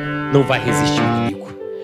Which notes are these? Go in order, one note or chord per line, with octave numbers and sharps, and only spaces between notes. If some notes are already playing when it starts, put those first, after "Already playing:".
Already playing: D3
D3
A#2